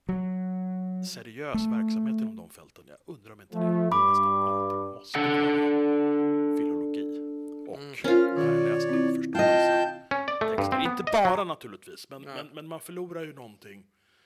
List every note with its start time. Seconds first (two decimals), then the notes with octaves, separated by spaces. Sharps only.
0.09 F#3
1.54 A3
3.53 F3 A3
3.92 G2 B5 D6
5.15 D4 A4 F#5
8.04 C#4 F4 A#4 C5 F6
8.36 B2 D#3 C#5 D5
8.89 C4 E4
9.35 F4 D#5 G5 A5 G6
10.11 C#4
10.28 D5
10.41 A3
10.58 G2
10.72 C4
10.85 B3
11.07 D#5
11.25 F#3